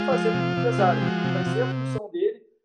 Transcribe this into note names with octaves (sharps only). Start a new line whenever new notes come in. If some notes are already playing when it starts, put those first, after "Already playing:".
Already playing: G#3 F4
F3
C3
C3
G#3 F#4
G4
F3
F#4
C3
C3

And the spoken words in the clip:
fazer como empresário, aquilo que vai ser a função dele